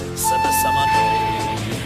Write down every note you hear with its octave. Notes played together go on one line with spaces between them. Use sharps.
A5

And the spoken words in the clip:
sebe sama dej.